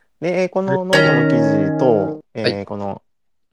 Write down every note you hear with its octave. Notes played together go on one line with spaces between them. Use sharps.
D#3 C#4 A#5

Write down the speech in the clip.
で、このノートの記事と、えーはいこの